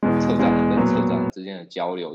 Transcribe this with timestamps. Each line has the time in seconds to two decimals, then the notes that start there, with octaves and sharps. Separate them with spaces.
0.03 E2 B2 G#3
0.39 E2 B2 G#3
0.77 A#2 F#3 B3
1.14 B3